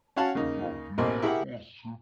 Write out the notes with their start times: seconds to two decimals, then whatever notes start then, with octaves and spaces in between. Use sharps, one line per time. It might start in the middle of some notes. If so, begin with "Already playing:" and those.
0.16 C#4 F#4 C#5 F5 F#5 A5
0.35 C#3 A#3 D#4
0.98 A1 B2 A#3 C5 D#5 G#5
1.22 E4 G4 G#4 A#4 E5 F#5